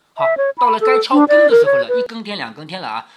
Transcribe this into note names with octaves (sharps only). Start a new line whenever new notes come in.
E5
C#5
B5
A4
D4
D5
A#4
C#5
B4